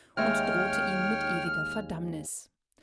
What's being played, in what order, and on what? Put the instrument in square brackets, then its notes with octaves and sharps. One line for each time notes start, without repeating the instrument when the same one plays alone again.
[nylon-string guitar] D#2 G#3 E5 [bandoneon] C#5 G5 [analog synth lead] F6